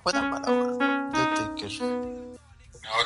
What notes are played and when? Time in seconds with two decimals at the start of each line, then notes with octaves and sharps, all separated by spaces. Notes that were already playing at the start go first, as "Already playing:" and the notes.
0.13 C#4
0.47 B3
0.80 C#4
1.14 D#4
1.80 B3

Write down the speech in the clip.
fue tan mala, weón. Del Taker. No,